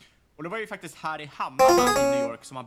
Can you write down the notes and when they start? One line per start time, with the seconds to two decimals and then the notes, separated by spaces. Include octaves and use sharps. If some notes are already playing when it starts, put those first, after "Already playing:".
1.60 C4
1.69 F4
1.78 B3
1.87 G#4
1.96 C#4